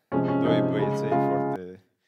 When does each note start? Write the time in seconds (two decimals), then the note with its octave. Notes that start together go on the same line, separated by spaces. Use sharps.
0.12 C3 F3 G#3 C#4
0.28 C#4
0.45 C3 F3 G#3 D#4
0.78 C#3 G#3
1.11 C#3 G#3 F4